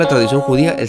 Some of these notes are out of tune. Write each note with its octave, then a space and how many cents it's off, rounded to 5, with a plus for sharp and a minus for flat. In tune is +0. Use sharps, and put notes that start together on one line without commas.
C#4 -5 F5 +0